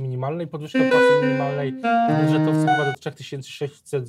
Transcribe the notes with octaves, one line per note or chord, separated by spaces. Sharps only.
C4
B4
C4
A#3
D#3
F#5